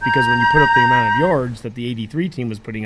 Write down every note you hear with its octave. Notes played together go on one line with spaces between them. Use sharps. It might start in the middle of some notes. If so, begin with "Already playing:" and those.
A#5 G6